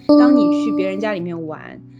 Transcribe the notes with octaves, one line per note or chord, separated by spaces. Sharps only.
D4